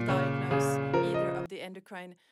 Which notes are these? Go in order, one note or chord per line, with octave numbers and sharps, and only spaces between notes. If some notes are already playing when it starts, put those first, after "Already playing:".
Already playing: A#2
C#3 C#5
C#3 G#4
F3 A#4
D#5